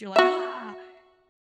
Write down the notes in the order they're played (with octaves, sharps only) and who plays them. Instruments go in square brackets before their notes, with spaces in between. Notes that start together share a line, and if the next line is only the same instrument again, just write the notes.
[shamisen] F#4 E5